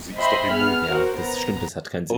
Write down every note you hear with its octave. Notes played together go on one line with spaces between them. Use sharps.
C5 D#5 E5 G5 B5 C6
B3 G#4 F6
F#4 A#4 C5
B3 A#5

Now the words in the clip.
Sie ist doch immun. Ja, das stimmt, das hat keinen Sinn.